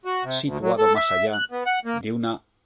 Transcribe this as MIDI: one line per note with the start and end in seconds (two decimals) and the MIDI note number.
0.05 0.24 66
0.24 0.39 48
0.46 0.57 38
0.62 0.72 54
0.78 0.93 69
0.96 1.25 76
1.33 1.44 90
1.51 1.64 59
1.66 1.79 78
1.85 1.98 58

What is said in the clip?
situado más allá de una